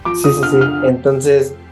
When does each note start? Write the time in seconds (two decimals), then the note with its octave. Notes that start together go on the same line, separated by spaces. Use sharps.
0.05 F3 D6
0.24 D#6
0.42 D3 F6
0.61 F6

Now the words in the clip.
Sí, sí, sí. Entonces,